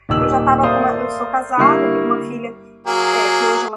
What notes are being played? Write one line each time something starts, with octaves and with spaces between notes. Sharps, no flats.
D#1 D#3 G4 E6 F#7
A3 A#4 C5 D5 F5 D#6
D3 G3 A#3 E4 C#6 C7
F#3 A#3 G#4